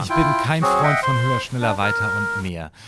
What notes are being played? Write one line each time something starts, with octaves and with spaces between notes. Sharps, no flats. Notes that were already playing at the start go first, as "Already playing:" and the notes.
E4 F4 G5
F#3 C4 F#4 G#4
D#5 E5 F#5 G5
C5 C6
D4
A#4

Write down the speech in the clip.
Also ich bin kein Freund von höher, schneller, weiter und mehr.